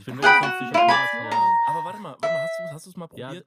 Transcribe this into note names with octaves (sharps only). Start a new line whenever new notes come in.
G#4 F#5 G5 B5
F#4
E4 F4
D5 G#5 B5
A#5
E5